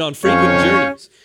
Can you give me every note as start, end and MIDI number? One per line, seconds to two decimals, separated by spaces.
0.25 0.74 41
0.25 0.90 61
0.25 0.92 73
0.25 0.88 77
0.25 0.88 85
0.25 0.88 91